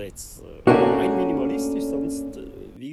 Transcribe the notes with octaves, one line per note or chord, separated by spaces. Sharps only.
A3 A#3 C#4 D4 F#4